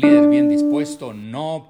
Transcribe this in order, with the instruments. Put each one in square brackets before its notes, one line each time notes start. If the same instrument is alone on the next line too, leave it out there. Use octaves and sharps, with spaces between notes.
[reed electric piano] D4